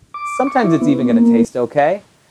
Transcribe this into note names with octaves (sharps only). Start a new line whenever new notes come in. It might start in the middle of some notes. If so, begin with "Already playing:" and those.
D6
C#6
E4
B3
A#3